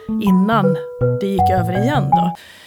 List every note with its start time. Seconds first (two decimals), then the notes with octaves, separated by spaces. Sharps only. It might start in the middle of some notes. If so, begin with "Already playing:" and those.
Already playing: A4
0.09 A3
0.27 F#3 B5
0.52 D3
0.64 B4
1.01 B2 B4
1.38 F#2 F#5
1.57 A2
1.75 B2 D5
1.95 C#3
2.12 F3 G#5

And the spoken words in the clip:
innan det gick över igen. Då.